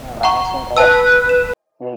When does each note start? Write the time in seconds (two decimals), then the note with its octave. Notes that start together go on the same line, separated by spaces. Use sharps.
0.23 F#5 A#5 C#6
0.77 B4 A5 E6
1.29 E7